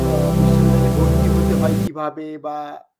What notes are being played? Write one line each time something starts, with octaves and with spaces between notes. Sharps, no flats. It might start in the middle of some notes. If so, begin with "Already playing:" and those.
Already playing: C2 C3 E3 G3
C2 C3
D2 C3
A1